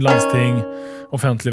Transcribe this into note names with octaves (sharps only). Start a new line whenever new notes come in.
D#3 C#4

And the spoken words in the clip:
landsting, offentlig